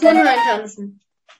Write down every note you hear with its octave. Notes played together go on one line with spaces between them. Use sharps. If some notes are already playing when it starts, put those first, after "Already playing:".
E5
F#5
G5
A#5